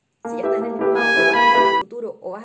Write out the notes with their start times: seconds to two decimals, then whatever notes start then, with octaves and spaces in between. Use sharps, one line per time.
0.25 A#3
0.43 E4 G4 B4 E5
0.62 A#3
0.79 E4 G4 B4 E5
0.98 A#3 G#5
1.17 E4 G4 B4 E5
1.35 A#3 B5
1.54 E4 G4 B4 E5